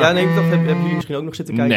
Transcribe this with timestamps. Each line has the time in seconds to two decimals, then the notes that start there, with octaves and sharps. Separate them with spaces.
0.14 E3
0.68 F3